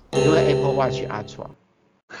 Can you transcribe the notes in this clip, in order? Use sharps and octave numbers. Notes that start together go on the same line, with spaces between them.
C#2 C3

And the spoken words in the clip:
因为 Apple Watch Ultra。